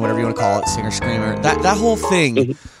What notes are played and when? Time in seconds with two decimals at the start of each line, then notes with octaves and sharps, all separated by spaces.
0.02 C#4 D#4 E4 B4
0.37 B4 D5 E5 F5
0.63 G1 A5
1.01 G#1 G#2 C5 G#6 C#7
1.45 D#2 G#4 A4 C6
2.03 G#4 C#5 A5 A#5 C6 C#6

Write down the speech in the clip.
whatever you want to call it, singer screamer. That that whole thing